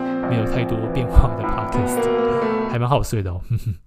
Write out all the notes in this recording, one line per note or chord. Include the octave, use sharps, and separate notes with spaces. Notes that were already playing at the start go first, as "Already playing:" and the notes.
Already playing: A#1 C4
A#1
A#1
E3
A2
A2
B2 B3
A#3
B2
A#3
B2
A3